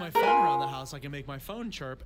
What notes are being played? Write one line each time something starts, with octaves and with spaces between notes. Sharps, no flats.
F4 A#4 B4 G#5